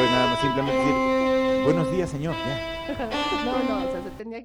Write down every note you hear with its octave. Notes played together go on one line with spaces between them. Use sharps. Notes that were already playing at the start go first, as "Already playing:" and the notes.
Already playing: E4
C4
E4
D4
C4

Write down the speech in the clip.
de nada más simplemente decir, buenos días señor, ya. No, no, o sea, se tenía